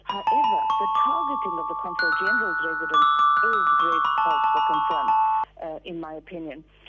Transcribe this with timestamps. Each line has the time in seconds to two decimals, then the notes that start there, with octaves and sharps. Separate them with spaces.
0.09 B5
0.27 A5
0.44 B5
0.70 C#6
0.95 D6
1.99 F#6
2.12 E6
2.27 F#6
2.94 D6
3.02 E6
3.19 D6
3.37 F#6
3.53 E6
3.67 D6
3.80 C#6
3.92 C#6
4.05 B5
4.18 A5
4.31 B5
4.44 A5
4.57 B5
4.74 C#6
4.91 B5
5.08 A5